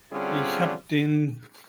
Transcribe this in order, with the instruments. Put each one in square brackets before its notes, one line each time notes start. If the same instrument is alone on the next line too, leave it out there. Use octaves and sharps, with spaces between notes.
[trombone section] D3 G3 C4 C#4 F4 G#4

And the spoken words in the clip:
Ich habe den,